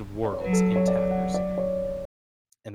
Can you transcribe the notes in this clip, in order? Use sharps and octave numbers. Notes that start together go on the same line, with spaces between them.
D5
C#5
F#3 B4
A4
C#5
F#3 D5
F#5
D5
C#5